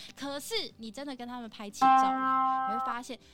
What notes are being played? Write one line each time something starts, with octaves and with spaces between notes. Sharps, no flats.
C4